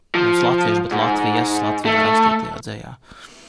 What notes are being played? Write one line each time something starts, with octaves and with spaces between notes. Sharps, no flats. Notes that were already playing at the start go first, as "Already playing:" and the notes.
F3
G#2
A3